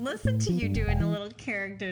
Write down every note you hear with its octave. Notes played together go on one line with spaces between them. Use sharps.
A2
F3
G2
F#1
E1
E3